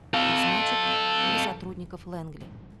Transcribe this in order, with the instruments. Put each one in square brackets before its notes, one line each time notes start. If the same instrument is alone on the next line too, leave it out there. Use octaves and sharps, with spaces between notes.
[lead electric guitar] A4 F5